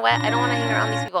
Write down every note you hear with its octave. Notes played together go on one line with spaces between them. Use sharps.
A#2 C#4 D4 F4 A#6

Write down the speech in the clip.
what i don't want to hang around these people